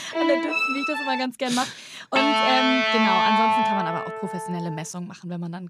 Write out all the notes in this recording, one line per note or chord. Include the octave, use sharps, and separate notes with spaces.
E4
E6
A5
A4 E5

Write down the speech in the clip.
an der dünnsten, wie ich das immer ganz gern mache. Und ähm, genau, ansonsten kann man aber auch professionelle Messungen machen, wenn man dann ein